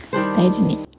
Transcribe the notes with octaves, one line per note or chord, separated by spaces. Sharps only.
D#3 G3 D4 C5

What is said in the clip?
大事に、